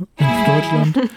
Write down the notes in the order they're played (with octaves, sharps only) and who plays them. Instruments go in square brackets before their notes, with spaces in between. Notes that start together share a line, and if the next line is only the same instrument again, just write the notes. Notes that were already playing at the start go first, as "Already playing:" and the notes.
[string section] G#2 F#3 E4 G#4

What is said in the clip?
in Deutschland